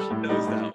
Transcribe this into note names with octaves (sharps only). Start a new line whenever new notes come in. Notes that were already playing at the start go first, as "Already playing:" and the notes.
Already playing: G3 A4
A2
G3 D#4
A2